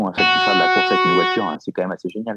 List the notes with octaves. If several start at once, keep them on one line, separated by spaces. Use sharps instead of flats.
F#4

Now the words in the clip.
En fait, faire de la course avec une voiture, hein, c'est quand même assez génial.